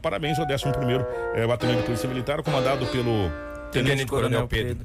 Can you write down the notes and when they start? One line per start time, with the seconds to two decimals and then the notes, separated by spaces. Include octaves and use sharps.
0.24 F#5
0.62 B2 F5
1.11 F3 A#4
1.60 E2 B3 D#4
2.45 E2 D3 G#3
2.82 F3 D4